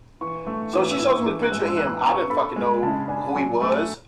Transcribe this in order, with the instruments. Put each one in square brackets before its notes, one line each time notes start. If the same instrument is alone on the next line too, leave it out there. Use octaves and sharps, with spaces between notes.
[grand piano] E3 [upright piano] C#6
[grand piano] A3 [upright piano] C#6
[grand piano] E3 [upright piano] D6
[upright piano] E6
[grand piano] E4
[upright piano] C#6
[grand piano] E3 [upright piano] D6
[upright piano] F#6
[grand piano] G#3 [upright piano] E6
[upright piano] E6
[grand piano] E3 [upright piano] F#6
[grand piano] B3
[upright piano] C#6
[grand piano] A4 [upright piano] B5
[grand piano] G#3
[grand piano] C#3 [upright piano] A5
[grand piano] D4 [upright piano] G#5
[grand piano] F#3 [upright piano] G#5
[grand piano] A3 [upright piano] E6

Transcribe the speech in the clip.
So she shows me the picture of him. I didn't fucking know who he was.